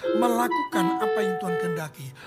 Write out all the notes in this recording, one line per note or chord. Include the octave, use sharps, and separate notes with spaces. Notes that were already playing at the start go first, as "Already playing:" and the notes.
E4 F4 G#4 C5
B5
E4 F#5
A4
A4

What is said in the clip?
melakukan apa yang Tuhan kehendaki.